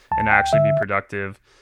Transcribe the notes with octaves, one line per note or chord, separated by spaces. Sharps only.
D2 A5
D2 G5
D3 E5